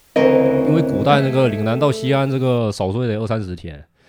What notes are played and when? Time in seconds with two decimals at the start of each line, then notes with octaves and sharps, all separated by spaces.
0.16 D2 C#3 E3 C4 A#4 D#5
1.09 A3 G#4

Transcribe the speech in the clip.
因为古代那个岭南到西安这个少说也得二三十天，